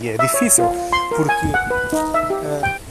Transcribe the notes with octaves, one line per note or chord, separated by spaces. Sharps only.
E5
C#5
F4
C6
A#4
G#5
F#5
B4
D#4
E5
G4
G5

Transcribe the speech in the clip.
e é difícil, porque uh,